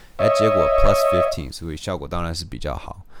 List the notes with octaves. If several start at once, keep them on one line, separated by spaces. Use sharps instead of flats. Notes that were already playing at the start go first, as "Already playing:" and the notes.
C#5 D#5 E5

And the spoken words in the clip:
哎，结果 Plus fifteen，所以效果当然是比较好。